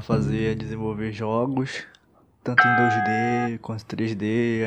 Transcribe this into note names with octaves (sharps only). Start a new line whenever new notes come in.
C#2
G#4 F#5 E6 G6